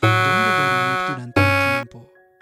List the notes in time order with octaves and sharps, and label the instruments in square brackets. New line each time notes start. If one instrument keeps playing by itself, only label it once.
[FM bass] A2 [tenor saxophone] F#3
[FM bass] G2 [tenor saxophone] C#4